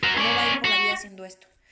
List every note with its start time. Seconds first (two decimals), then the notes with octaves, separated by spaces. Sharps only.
0.03 F#4 A#4
0.17 C#4 D5
0.65 F#4